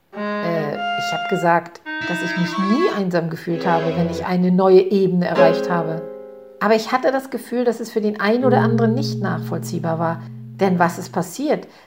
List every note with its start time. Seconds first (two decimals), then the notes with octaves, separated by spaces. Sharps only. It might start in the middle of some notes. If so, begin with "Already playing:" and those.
0.15 G#3
0.76 F5
1.86 D#4
2.01 E4
2.52 C#6
3.48 C4 G#4 B4 C#5 E5 G5
3.88 F2 E3
5.35 G#3 C4 G4 G#4 C#5
8.41 B2 A3 G#4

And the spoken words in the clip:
Äh, ich habe gesagt, dass ich mich nie einsam gefühlt habe, wenn ich eine neue Ebene erreicht habe. Aber ich hatte das Gefühl, dass es für den einen oder anderen nicht nachvollziehbar war. Denn was ist passiert?